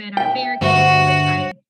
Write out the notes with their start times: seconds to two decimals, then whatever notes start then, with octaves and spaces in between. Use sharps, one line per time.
0.17 E5 G5
0.61 D2 G2 F#4 C5 E5 C#6